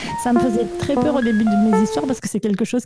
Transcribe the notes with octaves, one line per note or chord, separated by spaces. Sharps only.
A#5
F4
B3
G#6
F5
A4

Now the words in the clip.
ça me faisait très peur au début de mes histoires parce que c'est quelque chose